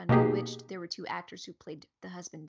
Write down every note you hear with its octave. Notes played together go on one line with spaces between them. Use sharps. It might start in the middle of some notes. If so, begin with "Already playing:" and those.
B2 A#3 D#4 G4 G#4